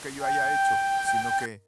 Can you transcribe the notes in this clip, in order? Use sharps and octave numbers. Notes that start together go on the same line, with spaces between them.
G5